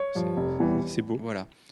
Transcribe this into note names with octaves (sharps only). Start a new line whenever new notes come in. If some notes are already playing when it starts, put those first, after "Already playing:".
Already playing: C#5
G2 F3
F1
E2 E3 G3